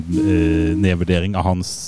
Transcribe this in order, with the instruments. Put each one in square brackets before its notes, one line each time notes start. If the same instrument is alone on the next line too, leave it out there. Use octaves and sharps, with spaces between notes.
[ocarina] D#4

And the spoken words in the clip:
uh, nedvurdering av hans